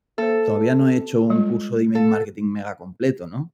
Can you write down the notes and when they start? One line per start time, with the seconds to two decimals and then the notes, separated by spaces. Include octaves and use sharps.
0.18 A#3 A4 C5
1.30 G3 G#3 F4
1.95 A4 F5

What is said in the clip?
Todavía no he hecho un curso de email marketing mega completo, ¿no?